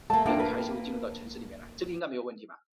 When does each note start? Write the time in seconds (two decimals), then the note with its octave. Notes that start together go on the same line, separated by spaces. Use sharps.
0.10 A3 A#3 A5
0.26 A#3 D4 F4 G5
0.38 A#4 B4